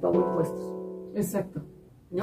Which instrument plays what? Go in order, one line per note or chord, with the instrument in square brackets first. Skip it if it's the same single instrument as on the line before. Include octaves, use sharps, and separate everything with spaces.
[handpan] F#3 E4 F#4 A4 B4 C5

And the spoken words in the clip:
pago impuestos? Exacto. ¿No?